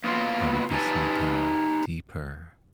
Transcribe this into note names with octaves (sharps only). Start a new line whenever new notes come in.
A#3 B3 F4 F#4 F5
D#4 G4 B4 G#5 A5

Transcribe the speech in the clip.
I would be sleeping deeper